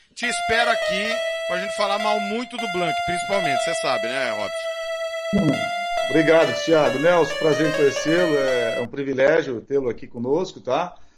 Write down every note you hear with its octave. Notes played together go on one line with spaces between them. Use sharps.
F5
E5
D#5
E5
D#5
D#5
E5
F5
F5
F5
E5
F5
E5
F5
E5
D5
C#5
D5
D#5
C5
C#5
D5
D5
D#5
E5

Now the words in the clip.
te espero aqui pra gente falar mal muito do Blank, principalmente, você sabe, né, Robson? Obrigado, Thiago. Nelson, prazer em conhecê-lo, é, é um privilégio tê-lo aqui conosco, tá?